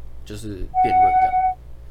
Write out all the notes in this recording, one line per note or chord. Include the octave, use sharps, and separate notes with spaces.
F#5